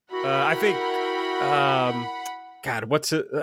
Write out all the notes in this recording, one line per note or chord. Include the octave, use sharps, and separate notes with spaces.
E4 F#4 A#4 F#5 G5 B5